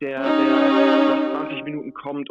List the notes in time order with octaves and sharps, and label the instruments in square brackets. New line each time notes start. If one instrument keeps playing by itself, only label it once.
[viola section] C#4 D#4 G4